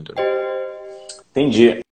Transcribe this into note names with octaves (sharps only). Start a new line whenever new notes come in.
G4 C5 D#5 G5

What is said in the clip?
Entendeu? Entendi.